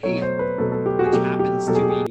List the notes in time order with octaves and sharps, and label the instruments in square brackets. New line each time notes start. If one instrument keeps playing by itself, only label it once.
[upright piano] B2 F#3 A3 [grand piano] C#5
[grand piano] C5
B4
[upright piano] B2 F#3 A3 [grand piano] A4
[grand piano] A4
G4
F#4
G#4
[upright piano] B2 F#3 A3 [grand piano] G4
[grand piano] G4
[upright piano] B2 F#3 A3 [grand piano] A4
[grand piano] G#4
G4
G#4